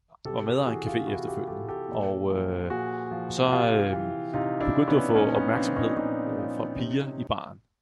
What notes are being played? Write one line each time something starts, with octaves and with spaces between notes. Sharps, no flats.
C3 G4 A4
G4 A4
E3 F#4 G#4
F4 G4
C3 E4 F#4
F4 G4
E3 G4 A4
G4 A4
A#2
F3
A#2 F#4 G#4
F3
F#4
C3 F4 G4
E3
C3 D#4 F4
D4 E4
E3
B3 C#4
A#2 C#4 D#4
B3 C#4
F3 C4 D4
C#4 D#4
A#2 C#4 D#4
F3
C3